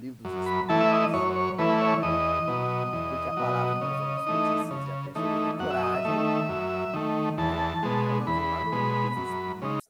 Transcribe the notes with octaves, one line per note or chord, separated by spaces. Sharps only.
F#2
B5
E3 A3 E4 A5
E5
D#5
F#2 C#5
C#5
E3 A3 E4 B4
C#5
E2 D#5
B2 F#3
E2
B2 F#3
C#3
E3 A3 D#4
C#3
E3 A3 D#4
F#2 F#5
E5
D#5
E5
D#3 A3
F#2
D#3 A3
E2 A5
B2 G#3
E2 B5
B2 G#3
F#2
C#3 G#3 D#4